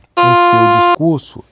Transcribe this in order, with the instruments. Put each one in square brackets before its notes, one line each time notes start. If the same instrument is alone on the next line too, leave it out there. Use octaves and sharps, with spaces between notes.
[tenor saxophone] F4